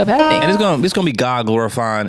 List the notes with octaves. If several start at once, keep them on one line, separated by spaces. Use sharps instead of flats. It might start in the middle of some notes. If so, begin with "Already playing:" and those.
Already playing: G3 D4
D#4